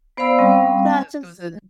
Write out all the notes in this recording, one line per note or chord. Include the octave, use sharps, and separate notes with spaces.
B3 C5 D5 F5 B5 E6
G3 C4 C#4 F5